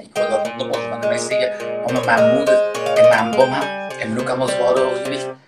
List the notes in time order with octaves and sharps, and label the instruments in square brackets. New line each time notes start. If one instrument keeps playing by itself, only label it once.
[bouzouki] G#3 G5
A#2
A#2
G#3
G#3
A#2
A#2 C5
C#5
C5
G#3 A#4
G#3 C5
A#2 C#5
F5
D#5
A#2
G5
F5
G#3
G5
G3 G#5
C3
C3
G3
G3
C3